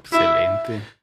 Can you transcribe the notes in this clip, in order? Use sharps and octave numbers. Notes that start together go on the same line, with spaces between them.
E4 E5